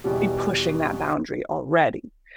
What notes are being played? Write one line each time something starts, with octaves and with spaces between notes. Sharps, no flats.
E2 B2 G3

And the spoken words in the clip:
be pushing that boundary already.